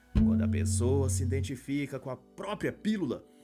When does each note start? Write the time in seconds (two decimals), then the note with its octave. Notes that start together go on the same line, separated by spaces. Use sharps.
0.15 F#2 A3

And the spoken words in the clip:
Quando a pessoa se identifica com a própria pílula,